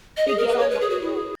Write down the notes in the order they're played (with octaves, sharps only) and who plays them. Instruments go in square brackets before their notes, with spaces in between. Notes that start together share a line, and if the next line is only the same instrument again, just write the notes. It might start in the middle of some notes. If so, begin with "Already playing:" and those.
[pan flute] D#5
G#4
A#4
B4
C#5
B4
G#4
F#4
E4
G#4